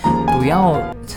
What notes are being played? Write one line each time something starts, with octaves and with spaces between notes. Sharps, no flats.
D#2 C#3 F3 A#5
G#5
F#5
F5